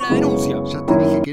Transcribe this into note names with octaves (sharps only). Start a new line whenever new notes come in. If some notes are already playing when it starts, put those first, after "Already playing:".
Already playing: C#6
F#2 C#3 G#3 B3 E4
F#2 D#3 A#3 E4